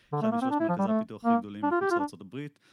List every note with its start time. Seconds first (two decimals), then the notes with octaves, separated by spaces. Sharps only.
0.13 D3
0.22 A3
0.32 A#3
0.41 C4
0.51 D4
0.60 E4
0.69 F3
0.79 G3
0.88 A3
1.25 A#3
1.63 D4
1.71 F4
1.81 G4
1.91 F4
1.99 D4